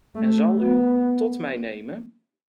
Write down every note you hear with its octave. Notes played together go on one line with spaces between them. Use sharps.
A3
B3